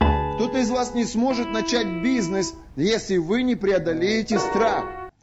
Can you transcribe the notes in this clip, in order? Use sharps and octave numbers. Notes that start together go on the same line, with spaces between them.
D2 G#4 B4 A5
E4
B2
E2 G2 F4 F#4 A#4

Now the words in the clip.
Кто-то из вас не сможет начать бизнес, если вы не преодолеете страх.